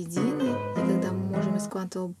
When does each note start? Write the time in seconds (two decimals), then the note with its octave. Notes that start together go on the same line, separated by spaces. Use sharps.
0.17 D3 F#3 B3
0.40 C5
0.46 G#2 B4
0.76 F3 G#3 C4
1.05 G#2
1.33 E3 G#3